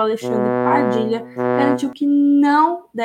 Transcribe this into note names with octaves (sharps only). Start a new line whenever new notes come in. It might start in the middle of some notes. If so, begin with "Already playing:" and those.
B2
B2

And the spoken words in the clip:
Alexandre Padilha, garantiu que não,